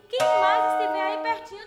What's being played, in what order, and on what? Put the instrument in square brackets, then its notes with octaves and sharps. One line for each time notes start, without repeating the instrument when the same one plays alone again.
[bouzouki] D#4 [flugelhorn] F#5